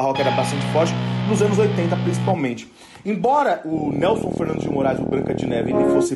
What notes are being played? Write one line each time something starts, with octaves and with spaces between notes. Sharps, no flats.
B1 G#5
D#1
G#3 C#4 F4